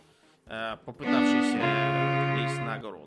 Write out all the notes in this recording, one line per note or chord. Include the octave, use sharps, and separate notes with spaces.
B3 D4
C#3 F4